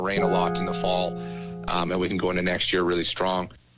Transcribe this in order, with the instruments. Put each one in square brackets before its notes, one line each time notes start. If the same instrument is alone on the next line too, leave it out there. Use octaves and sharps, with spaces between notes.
[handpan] F3 G#4 F5 F#5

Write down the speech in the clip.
rain a lot in the fall um, and we can go into next year really strong.